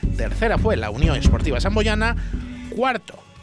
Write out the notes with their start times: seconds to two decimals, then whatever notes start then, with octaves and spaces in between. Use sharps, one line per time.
0.03 F#1
0.56 F2 F3
1.03 C#3
1.25 F#1 E2
2.33 B3